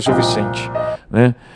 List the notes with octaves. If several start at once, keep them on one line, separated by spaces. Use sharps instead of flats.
C2 A#2 F3 D#5 G5
D#5